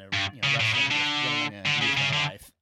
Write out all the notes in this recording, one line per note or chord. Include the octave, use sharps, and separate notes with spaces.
G2
C#3
A2
C#3
D3
D3
C#3
C#3
D3